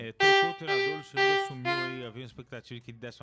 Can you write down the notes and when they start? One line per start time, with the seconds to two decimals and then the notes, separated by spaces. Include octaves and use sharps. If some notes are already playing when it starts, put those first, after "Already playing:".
0.20 G4
0.68 G4
1.17 G4
1.65 F4